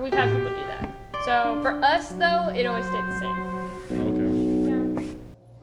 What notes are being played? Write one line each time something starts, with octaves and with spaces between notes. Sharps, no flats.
G4
D5 C6
D4
F#3
C5
B1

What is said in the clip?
We've had people do that. So for us though, it always stayed the same. Okay. Yeah.